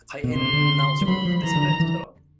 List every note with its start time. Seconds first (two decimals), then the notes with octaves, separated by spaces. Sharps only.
0.24 B2
0.35 C3 C6
0.53 D3
1.01 G3
1.07 F#3 B5
1.25 F3
1.44 E3 A#5
1.56 D3
1.68 D#3
1.80 E3